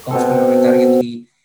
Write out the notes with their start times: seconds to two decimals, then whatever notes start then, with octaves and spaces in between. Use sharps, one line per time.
0.11 B2 C4 A4